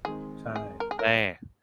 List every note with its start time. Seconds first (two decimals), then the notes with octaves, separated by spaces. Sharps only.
0.05 D#3 G#3 C4 G#4
0.56 G#4
0.80 A#4
0.91 G#4
0.99 A#4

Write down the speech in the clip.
ใช่แน่